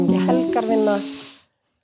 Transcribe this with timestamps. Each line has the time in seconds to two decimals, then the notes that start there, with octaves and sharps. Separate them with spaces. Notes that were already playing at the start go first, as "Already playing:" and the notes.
Already playing: C#4
0.08 F#3
0.28 E4
0.48 F#4
0.69 C#4